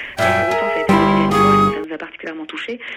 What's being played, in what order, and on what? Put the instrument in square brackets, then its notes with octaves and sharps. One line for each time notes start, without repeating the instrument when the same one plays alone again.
[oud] F#2 A#2 [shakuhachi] E5 [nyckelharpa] G5 G#5
[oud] G#4 [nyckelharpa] A#4
[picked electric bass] G1 G3 [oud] G2 [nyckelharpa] E4 [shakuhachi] C6
[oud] A#3 [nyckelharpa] G#4 C#6 [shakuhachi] D#6